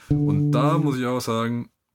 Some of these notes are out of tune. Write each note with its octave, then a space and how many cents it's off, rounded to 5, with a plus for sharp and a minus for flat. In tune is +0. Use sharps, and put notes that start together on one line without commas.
D3 -5